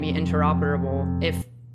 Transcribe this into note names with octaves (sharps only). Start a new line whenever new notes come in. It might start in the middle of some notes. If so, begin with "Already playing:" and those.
Already playing: F2 C3
G3
F2
C3
F2
F2
C3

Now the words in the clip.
be interoperable if